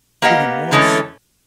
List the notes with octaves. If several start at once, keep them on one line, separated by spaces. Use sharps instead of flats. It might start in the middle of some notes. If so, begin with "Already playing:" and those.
A#3 B3 G4 D#5 F5 F#5
D3 E3 G#3 A3 C#4 A4